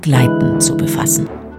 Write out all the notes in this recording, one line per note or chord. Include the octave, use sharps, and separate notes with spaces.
D3 E3 G#3 E4 F#6